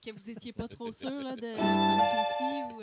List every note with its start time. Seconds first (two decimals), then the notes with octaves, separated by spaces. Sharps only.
1.58 G2 G3 E4 A5
1.98 D5 F5